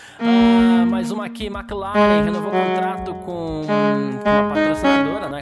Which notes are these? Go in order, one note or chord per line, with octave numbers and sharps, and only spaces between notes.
A#3
G#3
F#3
G#3
G#3
D#4
C#4